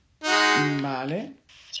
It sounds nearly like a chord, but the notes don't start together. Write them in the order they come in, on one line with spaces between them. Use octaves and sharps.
D#4 F#4 G#3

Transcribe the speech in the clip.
Vale.